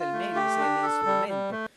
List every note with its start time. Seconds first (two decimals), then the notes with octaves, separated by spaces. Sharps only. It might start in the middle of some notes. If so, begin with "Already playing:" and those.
Already playing: F4
0.13 A3
0.35 G4
0.59 D4
0.82 A4
1.05 G3
1.28 G3
1.51 A3